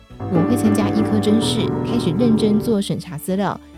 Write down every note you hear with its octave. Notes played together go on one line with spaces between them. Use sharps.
A1
A2 G3 D4
A1
A2 G3 D4
A1
A2 G3 D4
A1
A2 G3 D4
E1
D2 D3 G3
E1
D2 D3 G3
E1
D2 D3 G3
E1
D3 G3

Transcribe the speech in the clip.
我会参加医科甄试，开始认真做审查资料，